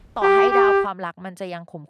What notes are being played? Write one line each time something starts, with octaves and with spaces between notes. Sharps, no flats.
G4
G4